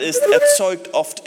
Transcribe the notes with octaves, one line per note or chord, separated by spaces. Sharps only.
B4
D5
G#4
B4
D5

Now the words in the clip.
ist, erzeugt oft